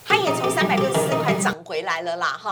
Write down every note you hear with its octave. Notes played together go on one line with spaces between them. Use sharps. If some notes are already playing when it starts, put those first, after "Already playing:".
G4
D#4
G4
G3
G4
D#3
D#4
G3